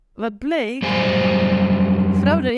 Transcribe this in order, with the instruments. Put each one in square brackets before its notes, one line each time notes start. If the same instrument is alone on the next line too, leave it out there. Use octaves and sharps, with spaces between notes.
[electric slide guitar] F#2 G3 C5 G#5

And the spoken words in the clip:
wat bleek, Frodo